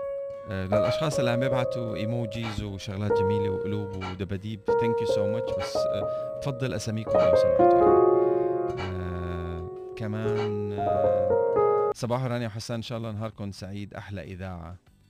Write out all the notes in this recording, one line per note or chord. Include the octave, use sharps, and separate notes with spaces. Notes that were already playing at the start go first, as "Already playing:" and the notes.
Already playing: C#5
D#5
C#5
C5
A#4
A#4
C5
C#5
D#5
D#5
C#5
D#5
C#5
C5
F4
G#4
F#4
G#4
F5
D#5
C#5
C5
A#4
G#4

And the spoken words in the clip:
آه، للأشخاص اللي عم يبعتوا emojis وشغلات جميلة وقلوب ودباديب thank you so much بس آه، بفضل أساميكم لو سمحتوا يعني. آه كمان آه صباح رانيا وحسان إن شاء الله نهاركم سعيد أحلى إذاعة.